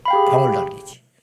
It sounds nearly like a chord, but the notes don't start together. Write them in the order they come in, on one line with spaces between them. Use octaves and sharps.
B5 F5 G5 G4 G#4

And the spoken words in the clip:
방울 달리지.